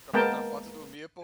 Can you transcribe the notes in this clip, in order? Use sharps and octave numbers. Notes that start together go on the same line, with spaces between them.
G#3 A#3 B3 A#4 G5 A5